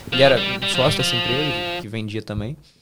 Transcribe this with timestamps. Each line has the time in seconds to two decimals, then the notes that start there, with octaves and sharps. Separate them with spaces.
0.13 F3
0.37 G3
0.62 G3
0.74 F3
0.82 A3
0.87 G3
0.99 F3